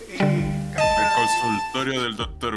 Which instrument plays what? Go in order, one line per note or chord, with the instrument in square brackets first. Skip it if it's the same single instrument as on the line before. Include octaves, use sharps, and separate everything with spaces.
[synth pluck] D3 G3
[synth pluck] D#5 [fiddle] A5